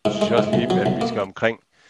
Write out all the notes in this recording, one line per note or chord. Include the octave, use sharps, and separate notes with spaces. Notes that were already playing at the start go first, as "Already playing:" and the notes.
G#2
G#3
G#2
B1
F#3
B1
A#3